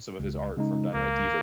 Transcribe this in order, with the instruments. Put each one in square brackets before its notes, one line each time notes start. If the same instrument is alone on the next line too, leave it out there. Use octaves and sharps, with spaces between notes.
[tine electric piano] C#2
C#3 G#3 D#4
[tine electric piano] C#2 [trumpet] A#3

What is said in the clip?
some of his art from Dynamite Diva,